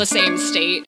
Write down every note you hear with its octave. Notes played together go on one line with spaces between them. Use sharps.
D4
C#5
D4